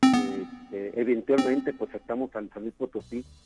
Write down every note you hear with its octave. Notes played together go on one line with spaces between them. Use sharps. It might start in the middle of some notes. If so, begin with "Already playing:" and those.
C4
B3
C4